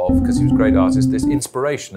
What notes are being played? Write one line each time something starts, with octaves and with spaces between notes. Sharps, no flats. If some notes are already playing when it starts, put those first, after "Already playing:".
E2 C4
B3
C3 D4
C4
E2
C3
D4